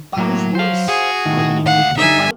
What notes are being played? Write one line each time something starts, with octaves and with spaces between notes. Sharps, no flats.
A2 F#3 A#3
C5 F5
F#4 G#4
A2 D#3
D2 F5 F#5
D3 G3 D#4 E5 G#5